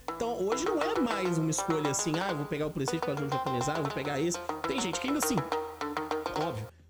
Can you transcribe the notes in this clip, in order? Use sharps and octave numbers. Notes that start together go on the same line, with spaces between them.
E3
E3
D#3
D#3
E3
E3
F3
G3
F#3
G3
G#3
G#3
G3
G#3
B3
B3
A#3
C4
C4
C4
G#3
A3
G#3
F#3
F3
D#3
E3
F#3
F3
E3
D#3
E3
D#3
D3
D#3
D#3
F3
F#3
F3